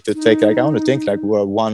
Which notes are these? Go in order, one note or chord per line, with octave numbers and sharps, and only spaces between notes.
D#4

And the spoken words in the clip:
to take like I want to think like one